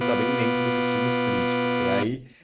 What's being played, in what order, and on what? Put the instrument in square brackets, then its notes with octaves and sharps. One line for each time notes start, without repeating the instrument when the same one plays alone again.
[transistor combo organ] B2 B3 F4 B4 D6